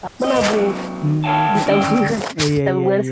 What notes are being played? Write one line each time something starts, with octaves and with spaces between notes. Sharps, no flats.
B3 D#5
C3 F#3
A#4 C#5 D5 F5 G5 A5
C#4 D5 G5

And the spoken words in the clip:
menabung Mm. di tabungan Iya, tabungan iya, iya.